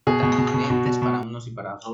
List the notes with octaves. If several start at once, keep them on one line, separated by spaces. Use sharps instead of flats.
B2 G#4
B2
B2
B2
B2 F#4
B2
B2